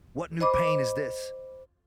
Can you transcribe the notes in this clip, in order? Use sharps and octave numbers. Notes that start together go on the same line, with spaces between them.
C5 D#5 B5 D6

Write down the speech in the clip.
What new pain is this?